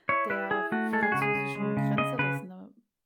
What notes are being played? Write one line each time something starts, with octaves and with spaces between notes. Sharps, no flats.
E4 C#5
E4 B4
E4 G#4
A3 F#4
G#3 A4
G#4
C#3 F#4
G#4
C#3
G#3
C#3
C#3 D#5
C#3 B4